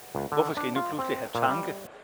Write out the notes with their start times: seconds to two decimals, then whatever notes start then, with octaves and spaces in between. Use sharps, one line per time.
0.15 C#2
0.32 D3
0.57 D4
0.76 F4
0.99 C4
1.35 A#2
1.49 G3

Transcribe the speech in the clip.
hvorfor skal I nu pludselig have tanke?